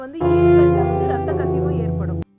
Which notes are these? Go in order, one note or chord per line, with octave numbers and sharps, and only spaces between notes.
F2 C#3 E3 F4
F2 C#3 E3 G4
F2 C#3 E3 F#4